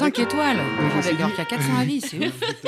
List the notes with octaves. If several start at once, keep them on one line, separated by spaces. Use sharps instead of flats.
G2 A#4
G#2
A2
G#1 G#2